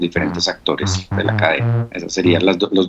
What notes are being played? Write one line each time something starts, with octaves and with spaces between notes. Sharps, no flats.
F2
G2
F#2
G2
A2
G#2
A#2
G#2
G2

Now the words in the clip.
diferentes actores de la cadena. Esos serían los